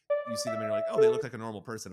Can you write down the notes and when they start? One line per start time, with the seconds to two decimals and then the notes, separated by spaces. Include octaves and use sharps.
0.10 D5
0.47 E5
0.98 A4